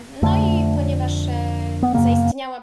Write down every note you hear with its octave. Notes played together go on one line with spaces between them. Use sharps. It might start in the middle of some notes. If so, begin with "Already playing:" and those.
F2 D3 A3
B3
F#2 C#3 A#3